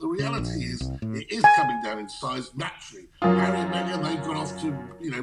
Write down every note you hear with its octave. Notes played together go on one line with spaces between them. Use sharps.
C#3
A#1
C2
A2
G#5
F#2 F#3 F4 A#4 D#6